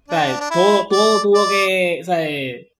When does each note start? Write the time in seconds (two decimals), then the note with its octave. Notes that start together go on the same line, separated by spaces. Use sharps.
0.08 D4
0.40 D4
0.51 E4
0.92 D5
1.35 D5